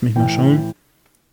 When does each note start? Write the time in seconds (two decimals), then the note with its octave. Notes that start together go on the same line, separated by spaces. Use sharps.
0.16 A2 E3 G5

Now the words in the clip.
mich mal schauen.